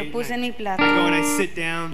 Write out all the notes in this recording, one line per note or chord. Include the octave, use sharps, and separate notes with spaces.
D4 A#4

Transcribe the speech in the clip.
and puse I- en mi plato. I go and I sit down.